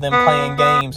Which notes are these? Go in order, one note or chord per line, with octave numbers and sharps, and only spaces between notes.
B3
B3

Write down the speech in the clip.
them playing games